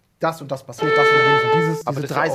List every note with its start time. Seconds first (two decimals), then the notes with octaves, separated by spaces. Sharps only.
0.83 A4